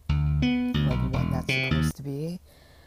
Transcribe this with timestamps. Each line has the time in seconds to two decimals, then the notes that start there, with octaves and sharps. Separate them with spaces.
0.09 D2
0.42 B3
0.74 D2
0.90 B1
1.13 E1
1.49 C3
1.71 D#2